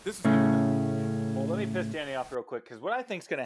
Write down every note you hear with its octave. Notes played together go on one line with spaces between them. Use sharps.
A2 C#3 A3 C#4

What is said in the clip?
This is good to know. Well, let me piss Danny off real quick because what I think is going to